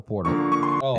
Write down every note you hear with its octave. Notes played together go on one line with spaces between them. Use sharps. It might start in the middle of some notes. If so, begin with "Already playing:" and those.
D3 F3 A#3 C#6
C#6
C6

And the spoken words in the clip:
portal. Oh,